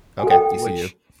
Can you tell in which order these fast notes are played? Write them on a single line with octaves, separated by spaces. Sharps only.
G#5 F#4 A4 G5